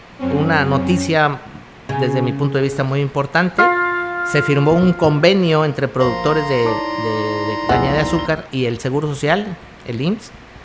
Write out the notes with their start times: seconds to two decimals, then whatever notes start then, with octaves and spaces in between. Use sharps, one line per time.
0.19 F#2 C4 C#4
1.89 C#3
3.59 F4 F5
6.00 A#1 A#4 C5 F5 A#5 C6
6.64 D#4 E4 C#5 D5 A5 D6
7.69 D1 A#1 B3 G#4 E6
8.19 G7